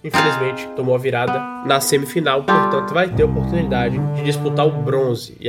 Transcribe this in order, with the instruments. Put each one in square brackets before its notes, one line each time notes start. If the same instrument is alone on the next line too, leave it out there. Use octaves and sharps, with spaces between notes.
[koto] C4 D#4 F4 G#4 F5
[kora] B3
G3 F4 G4 A4
[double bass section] C2
D3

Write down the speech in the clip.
Infelizmente, tomou a virada na semifinal, portanto, vai ter oportunidade de disputar o bronze e